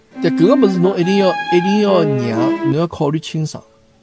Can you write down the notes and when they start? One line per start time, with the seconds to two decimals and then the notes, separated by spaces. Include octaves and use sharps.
0.14 C4
1.04 G#5
1.87 G#3
2.35 E4